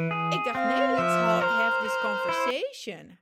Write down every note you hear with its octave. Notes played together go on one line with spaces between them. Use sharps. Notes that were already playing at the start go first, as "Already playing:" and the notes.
Already playing: E3
G#4
C4 F5
F3 E5
A#4 C5
A#4
E4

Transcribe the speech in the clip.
Ik dacht: Nee, let's have this conversation.